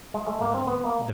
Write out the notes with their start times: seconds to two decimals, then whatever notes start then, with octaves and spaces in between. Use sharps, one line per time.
0.14 G#3
0.27 A3
0.41 A#3
0.54 C4
0.67 B3
0.85 A#3